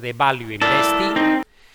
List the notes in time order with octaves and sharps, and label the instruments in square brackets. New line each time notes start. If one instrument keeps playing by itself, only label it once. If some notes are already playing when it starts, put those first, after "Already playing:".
[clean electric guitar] E4 A#4 D5 [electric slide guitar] A4
[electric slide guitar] C4 [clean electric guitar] D#4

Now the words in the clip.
de value investing